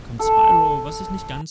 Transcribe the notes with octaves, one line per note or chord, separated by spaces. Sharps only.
A4